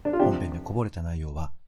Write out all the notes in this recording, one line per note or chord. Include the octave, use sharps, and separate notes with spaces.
D4
F4
C3 F3 D4 G4